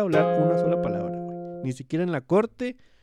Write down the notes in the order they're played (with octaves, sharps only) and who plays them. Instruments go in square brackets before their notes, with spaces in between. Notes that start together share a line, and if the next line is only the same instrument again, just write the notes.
[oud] F3 G#4